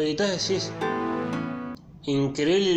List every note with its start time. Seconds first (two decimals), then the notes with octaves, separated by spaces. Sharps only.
0.25 A2 E3
0.81 G#3 B3 G4 A4
1.33 C#4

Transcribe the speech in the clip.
editas decís, increíble